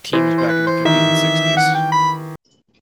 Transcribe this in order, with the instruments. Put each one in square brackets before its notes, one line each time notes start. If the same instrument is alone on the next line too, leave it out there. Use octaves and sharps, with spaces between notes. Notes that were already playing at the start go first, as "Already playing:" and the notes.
[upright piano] E3 [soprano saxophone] C5
[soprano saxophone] C5
B4
C5
[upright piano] D#3 [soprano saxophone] E5
[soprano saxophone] F#5
G5
B5